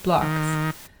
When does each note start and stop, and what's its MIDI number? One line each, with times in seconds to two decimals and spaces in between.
0.22 0.71 51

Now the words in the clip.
blocks